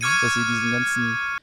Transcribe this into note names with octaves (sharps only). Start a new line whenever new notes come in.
C#6 D6 F6 G#6 C#7 D#7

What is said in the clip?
dass ihr diesen ganzen